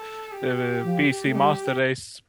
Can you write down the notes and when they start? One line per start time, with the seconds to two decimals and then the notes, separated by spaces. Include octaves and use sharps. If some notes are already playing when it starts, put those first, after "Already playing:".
Already playing: A4
0.31 G4
0.83 F3
1.25 A3
1.35 G3 G4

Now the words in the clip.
eh, PC masterēs